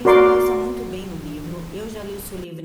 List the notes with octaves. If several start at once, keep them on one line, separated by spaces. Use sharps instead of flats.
F#4 A#4 D5 C6 D6